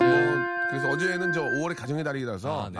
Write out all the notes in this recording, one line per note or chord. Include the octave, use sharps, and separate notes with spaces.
F4 G6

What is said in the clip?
맞아요. 뭐 그래서 어제는 저 5월의 가정의 달이라서 아, 네네.